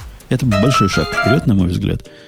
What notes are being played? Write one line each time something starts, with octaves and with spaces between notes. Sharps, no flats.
D#5 E5 E6
E6
G#4 F5
E4 D5 D#5 F5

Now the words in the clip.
Это большой шаг вперед, на мой взгляд.